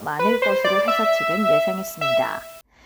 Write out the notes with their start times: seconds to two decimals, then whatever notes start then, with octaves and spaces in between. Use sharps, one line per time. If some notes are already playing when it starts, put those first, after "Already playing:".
0.19 B4
0.42 C5
0.64 D5
0.88 E5
2.01 E5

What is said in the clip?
많을 것으로 회사 측은 예상했습니다.